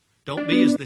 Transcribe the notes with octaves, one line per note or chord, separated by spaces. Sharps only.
D4
B3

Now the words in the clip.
Don't be as the